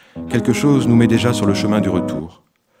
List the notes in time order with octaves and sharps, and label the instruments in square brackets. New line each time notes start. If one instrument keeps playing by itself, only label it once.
[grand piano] E2
G#3
G#3
D#3
E2
B3
G#2
B3
F#3
G#2
F#3
B3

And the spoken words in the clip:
quelque chose nous met déjà sur le chemin du retour.